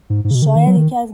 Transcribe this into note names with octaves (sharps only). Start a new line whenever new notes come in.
G#2
G#2
C#3
B2
D#3
C#3
D#3
F#3
D#3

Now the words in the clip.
شاید یکی از